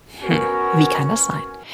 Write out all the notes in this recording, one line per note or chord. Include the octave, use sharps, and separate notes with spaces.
B3 C#4 F#4 A#4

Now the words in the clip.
Hm, wie kann das sein?